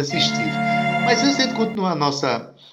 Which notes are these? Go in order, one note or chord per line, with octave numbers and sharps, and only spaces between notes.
D2 F#3 F5